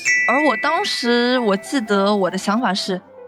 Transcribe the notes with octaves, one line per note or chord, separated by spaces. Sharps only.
B6 C#7 D7 E7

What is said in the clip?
而我当时我记得我的想法是，